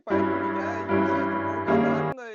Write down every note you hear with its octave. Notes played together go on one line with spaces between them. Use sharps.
G2 G3 C#4 E4
G2 G3 C#4 E4
D#3 G3 A#3 C#4 G#4